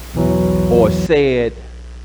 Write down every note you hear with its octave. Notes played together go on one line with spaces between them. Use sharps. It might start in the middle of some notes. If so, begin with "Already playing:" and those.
B1 E2 E3 F#3